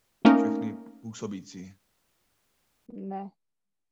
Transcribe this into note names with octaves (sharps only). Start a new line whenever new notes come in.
A3 A#3 C#4 D#4 A#4